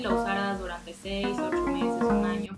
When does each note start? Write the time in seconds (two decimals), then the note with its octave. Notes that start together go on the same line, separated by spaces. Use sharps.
0.10 A#3
1.24 B3
1.38 D#4
1.52 F4
1.67 C#4
1.81 A#3
2.01 A#3
2.10 G#3